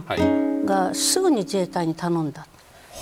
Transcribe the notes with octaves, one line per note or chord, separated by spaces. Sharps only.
C#4 D#4 G#4